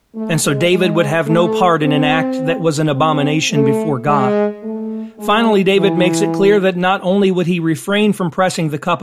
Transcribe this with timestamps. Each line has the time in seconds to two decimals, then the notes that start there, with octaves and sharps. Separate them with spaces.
0.14 A3
0.43 G#3
0.70 G#3
1.27 A3
1.83 C4
2.95 C4
3.51 A3
4.07 G#3
4.63 A3
5.19 G#3
5.76 E3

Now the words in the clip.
And so David would have no part in an act that was an abomination before God. Finally, David makes it clear that not only would he refrain from pressing the cup